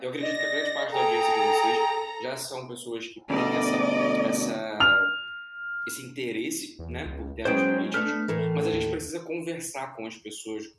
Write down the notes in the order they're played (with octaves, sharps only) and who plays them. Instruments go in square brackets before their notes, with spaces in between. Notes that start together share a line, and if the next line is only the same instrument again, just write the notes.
[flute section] D5 D#5 [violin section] A#6
[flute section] G#4 G5 [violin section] A4 A#5
[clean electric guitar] D2 B2 [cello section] D5 D#5
[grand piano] F6 F7
[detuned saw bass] E2
C#2
[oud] F#3 G#3 B3 [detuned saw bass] C#4 [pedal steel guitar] C5 G5
[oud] A3 B3 D4 [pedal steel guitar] F6
[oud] A2 A4 A#4 [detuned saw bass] E3
[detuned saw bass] D#2